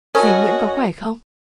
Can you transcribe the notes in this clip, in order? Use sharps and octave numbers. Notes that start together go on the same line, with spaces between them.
C#4 F#4 A#4 D#5 A5 B5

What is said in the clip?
dì nguyễn có khỏe không?